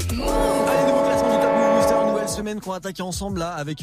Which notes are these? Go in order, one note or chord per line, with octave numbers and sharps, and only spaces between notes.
D#2 F3 A3 C#4 C#5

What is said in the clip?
Move. Allez, nouveau classement du Top Move Booster, nouvelle semaine qu'on va attaquer ensemble là avec